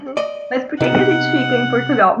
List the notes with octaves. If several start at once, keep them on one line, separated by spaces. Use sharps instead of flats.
D5 D#5
C3 B3 D#4 F#5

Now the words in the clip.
Uhum. Mas por que, que a gente fica em Portugal?